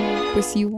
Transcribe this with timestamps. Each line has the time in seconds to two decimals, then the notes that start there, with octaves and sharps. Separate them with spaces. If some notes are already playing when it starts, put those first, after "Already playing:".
Already playing: B3 D4 F4 G#4
0.15 D#6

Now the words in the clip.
pues sí hubo